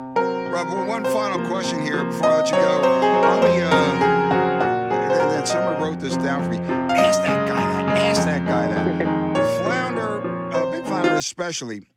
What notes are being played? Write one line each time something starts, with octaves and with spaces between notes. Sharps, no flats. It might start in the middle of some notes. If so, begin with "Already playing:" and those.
Already playing: C3
F#3 C4 A#4
C3
F#3 C4
C3 C5
F3 A#3
C3
F3 A#3
C3 D#5
F#3 C4 C#5
C3 C5
G#4
F#3 C4
A#4
F2 C5
C#3 F#3 C4 A#4
F2 G#4
C#3 F#3 C4 F#4
A#2 F#4
F#3 C4 G#4
C5
A#2 A#4
F#3 C4 D#5
F2
C3 F3 C4
F2
C3 F3 C4
F5
F#2 D#5
C#3 G#3
F#2
C#3 G#3
F2
D#3 G#3
F2
D#3 G#3
A#2 C#5
F3 C4
A#2
F3 C4
C3 C5
D#3 G#3 C4
F4